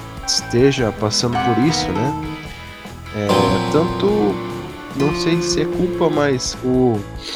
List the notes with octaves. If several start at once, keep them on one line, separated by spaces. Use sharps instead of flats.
G5
G#3
C3 F#5
D#3 A#3 B3
A4
A#2 F3 F#3 C4
F3